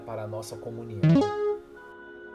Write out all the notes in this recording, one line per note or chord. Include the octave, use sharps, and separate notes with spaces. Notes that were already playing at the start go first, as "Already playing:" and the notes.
D#3
E3
C#4
G#4